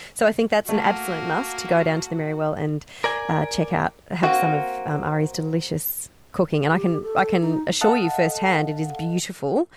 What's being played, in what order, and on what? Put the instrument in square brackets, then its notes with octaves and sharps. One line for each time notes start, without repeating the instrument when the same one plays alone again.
[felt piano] A3 [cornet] A#3 [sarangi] F#4
[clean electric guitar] A#4 D5 G#5
[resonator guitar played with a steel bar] A#3 C4 F#4
[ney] G4
A4
D#4
[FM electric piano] A4 D#5 F5 F#5 A5